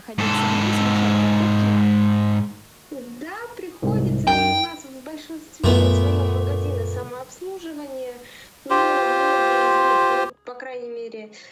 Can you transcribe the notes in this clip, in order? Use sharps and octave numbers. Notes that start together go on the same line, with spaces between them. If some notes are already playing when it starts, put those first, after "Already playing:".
G#2 A4
C2 G#2
F#2 G5
F#2 A#2 A3 B3
F4 G4 C5